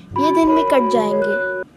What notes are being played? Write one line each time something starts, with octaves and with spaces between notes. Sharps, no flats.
F#4 B5
A#4 C#5 B5
F#4 B5
A#4 C#5
F#6
F#4